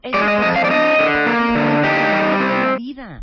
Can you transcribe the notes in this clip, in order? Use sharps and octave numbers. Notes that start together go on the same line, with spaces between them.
G#3 D5
D#5
F2 D#5
F5
D5
D4 D#5
D3
A#3
D3
D#4 G4
G3
C4